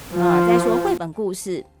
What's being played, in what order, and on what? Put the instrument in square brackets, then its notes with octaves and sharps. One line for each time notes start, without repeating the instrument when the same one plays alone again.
[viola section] F3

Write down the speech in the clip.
呃，在说绘本故事